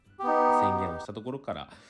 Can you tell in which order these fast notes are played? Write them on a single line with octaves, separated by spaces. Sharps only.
G4 B3 D#4